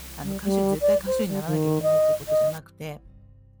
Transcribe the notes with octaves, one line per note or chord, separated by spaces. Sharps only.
G3
G3
D5
C5
G3
D#3
D#5
D#5